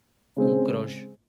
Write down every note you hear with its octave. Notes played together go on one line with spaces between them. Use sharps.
C#3 G#3 C4